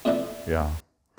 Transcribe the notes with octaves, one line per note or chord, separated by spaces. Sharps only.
F2 A#2 E3 D4 E4 A4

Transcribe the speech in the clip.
ja,